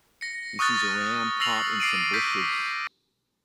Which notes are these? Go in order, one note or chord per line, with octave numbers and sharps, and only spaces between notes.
A#6 C#7
C#6 D#6 F6 F#6 A6
E6 F6 A#6 C7 F7 F#7
D6 C7 D7 D#7
F6 G6 A#6 B6